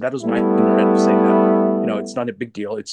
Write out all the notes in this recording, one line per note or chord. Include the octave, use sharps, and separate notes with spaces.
G3 A3 B3 E4